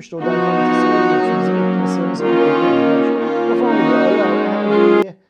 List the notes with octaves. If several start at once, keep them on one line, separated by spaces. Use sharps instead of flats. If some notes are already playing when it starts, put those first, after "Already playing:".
F3 B3 D#4 F#4
F#3 A#3 C#4
D#3 A#3 C#4 F4
D#3 A#3 C#4 F4
D#4 F#4
D#3 G#3 C#4
F4 G#4